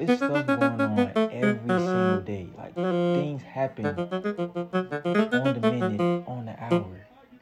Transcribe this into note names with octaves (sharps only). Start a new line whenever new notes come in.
B3
C#4
D4
C#4
C#4
C#4
B3
A3
G#3
F#3
F3
F#3
F3
F#3
F3
D3
F3
F#3
G#3
F3
F3
F#3
D3
F3
G#3
A3
B3
C#4
A3
F#3
F3
F3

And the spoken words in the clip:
It's stuff going on every single day. Like, things happen on the minute, on the hour.